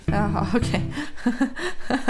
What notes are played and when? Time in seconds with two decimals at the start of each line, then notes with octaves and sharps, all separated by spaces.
0.08 F2 D#3 E3
0.62 C#2 G#2 C3 E3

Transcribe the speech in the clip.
Jaha, okej.